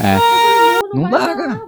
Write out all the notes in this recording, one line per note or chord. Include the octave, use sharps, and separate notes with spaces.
A#4 A#5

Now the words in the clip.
É. Eu falei, Mu, não, Não vai dá, dar, cara.